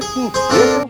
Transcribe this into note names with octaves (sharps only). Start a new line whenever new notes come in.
G#4
G#4 C5
C4 D4 F4 A4 A#4